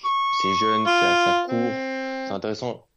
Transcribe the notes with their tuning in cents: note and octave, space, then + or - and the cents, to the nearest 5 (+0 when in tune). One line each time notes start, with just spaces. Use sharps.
C#6 -10
F4 +0
C4 +15